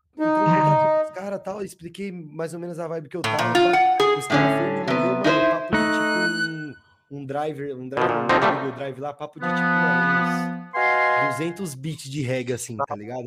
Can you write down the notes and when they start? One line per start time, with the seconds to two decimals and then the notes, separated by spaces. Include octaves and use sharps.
0.20 D#4
3.24 A2
3.39 A#2
3.55 F4
3.73 F#5
4.00 G#4
4.30 A2 D3 C#4
4.88 C3 B3
5.24 D#4 E4 A#4 C5
5.73 A3 D#4 F#6
7.97 B2 F3
8.09 A#2
8.29 D3 F3 C4 D#4
8.42 A#2 G3 A3
9.41 F3 B3
10.75 F#4 B4 D#5 F5 G#5 C6